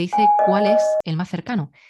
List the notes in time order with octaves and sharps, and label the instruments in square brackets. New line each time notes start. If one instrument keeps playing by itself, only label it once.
[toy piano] G#5
D#5
D#5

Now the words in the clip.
dice cuál es el más cercano.